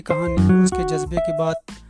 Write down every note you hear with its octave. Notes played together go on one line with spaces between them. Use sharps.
C5
F#2
F#3
F#4
E5